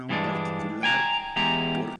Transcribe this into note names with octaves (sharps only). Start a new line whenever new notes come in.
G2 E3 G#3 D4
G5 G#5 A#5
E2 G#3 G4 A#5